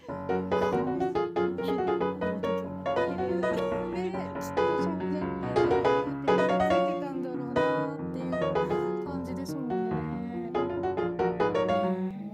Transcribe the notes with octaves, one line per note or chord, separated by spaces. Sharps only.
F#1
F#2 F#4 A#4
F#1 G#4 B4
G#4 B4
G#1 F#4 A#4
F#4
F3
F#4
F3 F4 G#4
F#2 F4 G#4
F#2 A#4
G#4
F#2 F#4
F4 G#4
F#2 G#4 B4
F#2 B4 D#5
F#2 A#4 C#5
F#1
F#1 C#5 F5
B4 D#5
F#2 F4
F#4
F#3 F4
B4 D#5
B1
A#4 C#5
B1
F#3
F#1
F#1
F3 G#4 B4
F#2
F#3
C#2
B2
F4 G#4
C#2
F#4 A#4
C#2 G#4 B4
C#3
F#3 G#4 B4
B4 D#5
F#3 C#5 F5
D#5 F#5
F3 C#5 F5
F3
F3
C#3
D#3 B4 D#5
D#3
F2
F2
D#5
D#2 A#4 C#5
G#4 B4
F#3
F4 G#4
F#3
F1
F#3
D#3
F#3 F#4
D#2
F#2
F3
F#1 F4 G#4
F4
F#1
F#4
A#1 F4 G#4
A#1 F#4 A#4
G#2 G#4 B4
A#4 C#5
F#3
C#5 F5
F#3